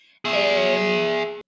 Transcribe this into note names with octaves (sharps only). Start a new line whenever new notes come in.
G#4 E5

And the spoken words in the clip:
Eh,